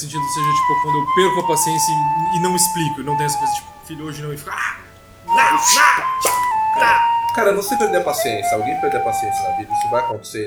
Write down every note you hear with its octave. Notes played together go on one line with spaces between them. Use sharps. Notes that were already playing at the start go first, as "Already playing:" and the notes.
B5
C6
B5
B5
C6
B5
A#5
A5
A5
G#5
A5
G#5
A#5
B5
C6
B5
A5
A#5
G#5
G5
F#5
E5
F5
F5
F#5
G5
G#5
A#5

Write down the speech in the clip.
sentido seja, tipo, quando eu perco a paciência e, e não explico. Não tem essa coisa, tipo, filho, hoje não, e fica. Ah! Não! Não! Tá! Cara, você perder a paciência, alguém perder a paciência na vida, isso vai acontecer,